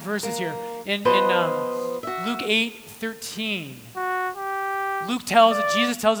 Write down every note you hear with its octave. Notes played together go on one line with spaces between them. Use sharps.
A#3
F3 B3 B4 C5 D#5
F#4 E5
F#4
G4
D5